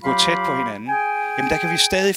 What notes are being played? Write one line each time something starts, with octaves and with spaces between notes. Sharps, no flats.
F#3 F4 G4 F5 B5
G#4 G5 G#5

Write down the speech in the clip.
gå tæt på hinanden, jamen der kan vi stadig